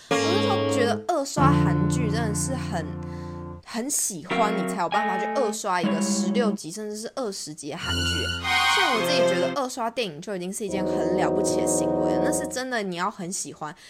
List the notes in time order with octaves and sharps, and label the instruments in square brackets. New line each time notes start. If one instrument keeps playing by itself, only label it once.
[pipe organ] G#2 [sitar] A#3 C#4 [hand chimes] A4
[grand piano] F2 D3
[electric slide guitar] F#3 C4 A#4 E5 F5 G5
A3 D#5 G#5
G3 G#3 E4 C#5
[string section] F2 F6 F#6
F#5 G5 A#5 C6 C#6 D#6
C3 F3 C5
[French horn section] E2 F#3 D#4 F#4 C5